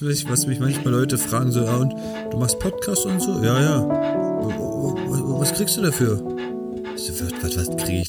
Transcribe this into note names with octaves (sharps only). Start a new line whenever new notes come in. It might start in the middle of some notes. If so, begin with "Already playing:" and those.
D3
D3
E3
D4
A3
E3
A3
A3
A3
A4
B4
B4
F#4
B3
D3
D4
E4
F#3
A3
A2
F#3
F#3
E3
E3
F#4
B3
F#4
A3
F#4
A4
B3
F#4
E3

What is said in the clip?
mich, was mich manchmal Leute fragen, so, ja, und du machst Podcast und so? Ja, ja. Was, was kriegst du dafür? Ich so, was, was, was kriege ich